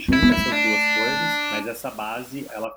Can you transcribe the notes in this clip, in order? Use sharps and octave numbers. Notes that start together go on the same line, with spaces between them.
C4 E4
B3
E4
A3
D4